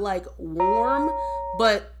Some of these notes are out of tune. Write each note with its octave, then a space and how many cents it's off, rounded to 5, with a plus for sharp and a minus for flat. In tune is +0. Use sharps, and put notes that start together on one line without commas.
C#5 +0 A#5 +0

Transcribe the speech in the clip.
like warm, but